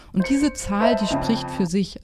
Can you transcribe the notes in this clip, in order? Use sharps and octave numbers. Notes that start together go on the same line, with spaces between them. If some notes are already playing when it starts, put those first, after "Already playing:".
C5 C#7
B4 C5 D#5 E5 A5
F2 C#3